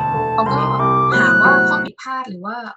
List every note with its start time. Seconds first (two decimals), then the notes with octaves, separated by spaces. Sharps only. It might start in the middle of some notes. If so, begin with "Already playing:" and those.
Already playing: E1 D2 D3 A5
0.13 E1 D2 D3
0.46 C2 C3 G3 C6
0.79 C2 C3 G3 D6
1.12 A2 F#3 B3 F#4 C5 F#6
1.44 A2 F#3 B3 F#4 C5